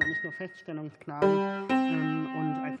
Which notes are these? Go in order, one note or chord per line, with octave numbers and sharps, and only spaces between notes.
A#6
G3
C4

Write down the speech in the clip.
und nicht nur Feststellungsklagen. Ähm, und als